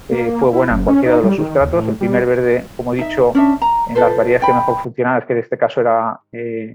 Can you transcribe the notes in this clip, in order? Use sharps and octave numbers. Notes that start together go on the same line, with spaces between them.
A#3
E4
F#1
C#4
D#4
G3
D#3
D#2
A2
G3
D#4 E5
C#4 D4 E5
A#5
F4 A4 B4 C5
G5 B5